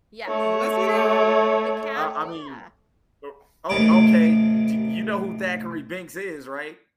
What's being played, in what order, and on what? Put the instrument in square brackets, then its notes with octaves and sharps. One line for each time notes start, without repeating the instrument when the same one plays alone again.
[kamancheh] A3 C#5
[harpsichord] A1 D#2 A2 C3 G#4 D6